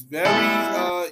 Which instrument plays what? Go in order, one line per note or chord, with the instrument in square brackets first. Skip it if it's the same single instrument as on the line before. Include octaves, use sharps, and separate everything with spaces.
[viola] G3 B3 [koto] G#3 A4 [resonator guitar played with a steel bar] E4